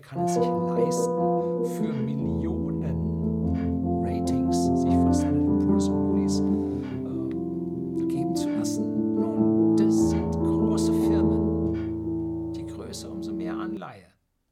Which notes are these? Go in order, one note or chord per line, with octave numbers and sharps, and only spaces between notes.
F3
B3
F3
B3
B3
F3
F3
B3
A3
A3
E2
E2
E2
E2
A3
A3
F2
C3
F3
C4
C4
F3
C3
F2
D4
D3
G3
G3
D3
G3
D3
G3
C3
C3
E4
F3
F3
C3
E4
F3
D4
A2
A3
A2
A3
A2
E3
A3
E2
E2
E4
A3
E4
E2
A3
A3
A2
E4
E3